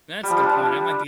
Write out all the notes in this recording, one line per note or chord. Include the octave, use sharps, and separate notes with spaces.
G3
F3
G3
D4